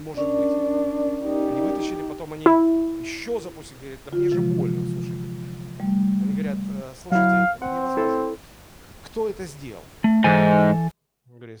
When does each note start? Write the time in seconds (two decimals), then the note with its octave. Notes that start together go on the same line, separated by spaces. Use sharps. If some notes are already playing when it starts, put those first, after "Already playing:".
0.17 C#4 D4 A#4 D5
1.23 D#4 G4
2.46 E4
4.10 D3 F4
4.31 C3 E3 F3 G#3
5.80 G3 A3
7.12 F#3 E4 F5
7.62 C4 F#5
7.97 E4 A4
10.04 A3
10.24 G#2 E3 A4 G#5